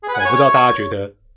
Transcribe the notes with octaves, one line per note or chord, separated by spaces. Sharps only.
G#4
B4
F#5
G#5
C#5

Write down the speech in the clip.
我不知道大家觉得